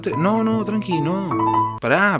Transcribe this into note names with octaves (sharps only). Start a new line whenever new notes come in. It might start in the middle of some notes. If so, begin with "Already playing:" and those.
Already playing: A2
B2 B5
B2
E3 A5
A2 C#6
B5
A5
B5